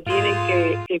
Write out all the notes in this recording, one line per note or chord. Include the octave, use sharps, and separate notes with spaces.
G#2 G#3 A3 F4 F5 C6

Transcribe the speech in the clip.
tienen que, que